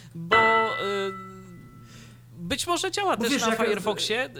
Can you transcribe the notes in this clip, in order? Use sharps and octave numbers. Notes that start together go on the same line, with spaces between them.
E6 B6 F#7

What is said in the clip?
bo y, być może działa Bo też wiesz, na Firefoxie.